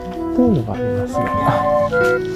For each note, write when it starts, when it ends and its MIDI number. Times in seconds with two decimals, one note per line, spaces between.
0.14 0.59 64
0.75 1.04 71
1.13 1.86 74
1.13 1.86 78
1.13 1.86 84
1.91 2.15 71
1.91 2.15 77
1.91 2.15 89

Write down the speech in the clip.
というのがありますが。